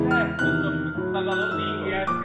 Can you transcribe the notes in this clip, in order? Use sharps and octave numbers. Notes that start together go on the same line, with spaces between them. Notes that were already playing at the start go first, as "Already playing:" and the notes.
Already playing: E2 C#3 E3 G#3
F6
E2 C3 D#3 F#6
A2 F#3
F#6
F6
F#2 D#3 G#3 E6
A#2 F3 D6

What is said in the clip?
said, Nuestro Salvador dijo He has